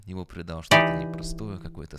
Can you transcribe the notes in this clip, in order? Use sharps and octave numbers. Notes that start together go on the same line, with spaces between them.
E3 D#4 G4 D5